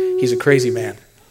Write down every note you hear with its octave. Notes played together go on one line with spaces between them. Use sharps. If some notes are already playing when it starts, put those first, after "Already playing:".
Already playing: F#4
G#4
F#4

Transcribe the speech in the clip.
he's a crazy man,